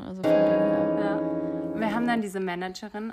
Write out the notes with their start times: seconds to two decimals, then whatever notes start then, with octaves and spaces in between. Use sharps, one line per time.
0.23 F2 E3 C#4 D#4 G#4